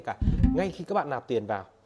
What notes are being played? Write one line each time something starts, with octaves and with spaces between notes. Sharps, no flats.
G#3
D3
D#3
F3
C4